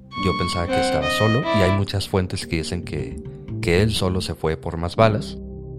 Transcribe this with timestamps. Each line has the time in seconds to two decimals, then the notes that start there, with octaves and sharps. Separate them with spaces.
0.14 C#6
0.67 C4 F#5
1.02 D#5
1.44 E4 D5
2.83 G2
2.99 C#4
3.11 D2
3.25 D3
3.48 A2
3.62 F2
3.76 D#2
3.95 E3
4.08 D2